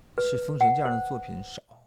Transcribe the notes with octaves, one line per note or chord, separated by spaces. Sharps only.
B4
F#5
C5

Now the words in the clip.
是封神这样的作品少